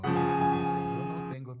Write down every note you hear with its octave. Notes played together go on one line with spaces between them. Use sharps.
C#3 F3 F#5
G#5
G#5
G#5
G#5